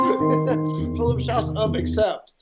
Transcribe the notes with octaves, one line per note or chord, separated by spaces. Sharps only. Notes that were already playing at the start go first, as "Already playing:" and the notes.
Already playing: C4 C6
D#3
D#3
E2
C3
D#3
E2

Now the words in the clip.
Philip Shouse of Accept.